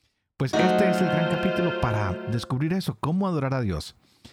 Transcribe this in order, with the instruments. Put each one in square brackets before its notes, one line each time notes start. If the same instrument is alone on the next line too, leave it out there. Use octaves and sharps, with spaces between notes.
[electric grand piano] F#3 A3 D#5 [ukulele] D#4 [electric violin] F4 C5 [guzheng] F#4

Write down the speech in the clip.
Pues este es el gran capítulo para descubrir eso, cómo adorar a Dios.